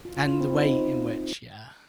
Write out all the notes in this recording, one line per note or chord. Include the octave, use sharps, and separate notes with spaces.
F4
F4
E4
C4
D#4